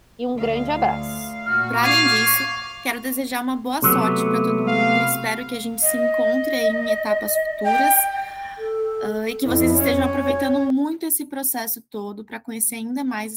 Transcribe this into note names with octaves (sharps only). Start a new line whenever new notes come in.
D2 F5
A#2 F#4 F6
F5 C#6 D6 G#6 D#7
C3 F#3 A3 B3
F5
D#5
G5
A4
F2 E4
C#4 C#5